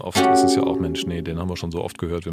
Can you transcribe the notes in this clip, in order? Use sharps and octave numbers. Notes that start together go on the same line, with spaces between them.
A3 C#4 F#4 G4